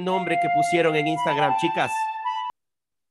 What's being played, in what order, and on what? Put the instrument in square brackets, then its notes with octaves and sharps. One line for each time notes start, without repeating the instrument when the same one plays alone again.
[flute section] F5
F5
B5
A5
G5
A5
B5